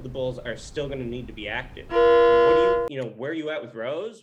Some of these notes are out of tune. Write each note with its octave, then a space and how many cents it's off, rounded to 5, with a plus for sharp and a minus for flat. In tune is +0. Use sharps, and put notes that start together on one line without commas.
F4 -35 A#4 +45